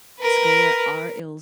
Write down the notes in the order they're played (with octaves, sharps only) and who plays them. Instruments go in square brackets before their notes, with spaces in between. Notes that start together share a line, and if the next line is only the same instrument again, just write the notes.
[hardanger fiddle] A#4 B4